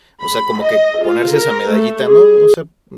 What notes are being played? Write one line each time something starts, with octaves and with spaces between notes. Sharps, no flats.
B5
D#5
F4
A#4
A3
G#4